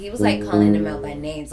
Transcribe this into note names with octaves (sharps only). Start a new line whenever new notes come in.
G#2
G#2